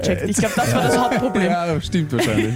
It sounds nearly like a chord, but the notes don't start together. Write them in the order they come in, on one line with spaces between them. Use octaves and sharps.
G#4 F#5 F#4 A#4 D#5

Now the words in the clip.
checkt. Ich glaube, das war das Hauptproblem. Ja, stimmt wahrscheinlich.